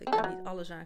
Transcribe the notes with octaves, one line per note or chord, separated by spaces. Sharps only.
C4
A4
A3
F#3